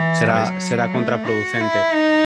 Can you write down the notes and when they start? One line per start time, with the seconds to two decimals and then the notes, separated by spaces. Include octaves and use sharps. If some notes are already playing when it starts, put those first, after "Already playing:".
Already playing: E3
0.26 F#3
0.94 A3
1.27 F#4
1.61 E4
1.94 D#4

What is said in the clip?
Será, será contraproducente.